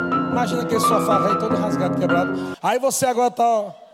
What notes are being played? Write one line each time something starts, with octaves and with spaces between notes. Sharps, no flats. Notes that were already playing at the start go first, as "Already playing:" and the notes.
Already playing: F2 F3 F6
D3 E6
F2
E3
F2 C#6
D6
E3 D#6
F2 E6
E3 E6
F2
C#3
F2
F#2 F6
F#3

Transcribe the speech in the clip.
Imagina aquele sofá velho todo rasgado, quebrado. Aí você agora tá,